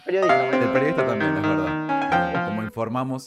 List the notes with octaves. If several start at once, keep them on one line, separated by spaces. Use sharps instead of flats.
D#5
C3 F5
C4
C4
C3
D#3
D#3
D#3
C#4
G#5
F3 G5
F3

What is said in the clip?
periodista, maestro. Del periodista también, es verdad. es verdad. Como informamos.